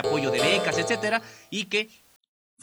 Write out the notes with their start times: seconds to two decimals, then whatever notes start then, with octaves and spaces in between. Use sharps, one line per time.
0.04 A2 G#4 B4
0.27 A4 C5
0.38 F3 G#3 D4 A4
0.50 B4 D5
0.72 A2 G#4 B4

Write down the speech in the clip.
apoyo de becas, etcétera, y que